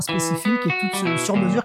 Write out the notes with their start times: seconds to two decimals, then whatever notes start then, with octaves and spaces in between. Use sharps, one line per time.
0.09 E3
0.45 B3
0.70 F#4
0.93 G3
1.05 B2 E4
1.34 D#2 A#2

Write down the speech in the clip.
spécifiques et tout ce sur-mesure